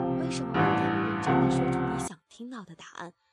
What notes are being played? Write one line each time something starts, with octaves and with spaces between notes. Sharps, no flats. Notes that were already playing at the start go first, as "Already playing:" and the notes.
Already playing: C#2 C3 F3 G5
A1 G2 E3
C#2 C3 F3 F#5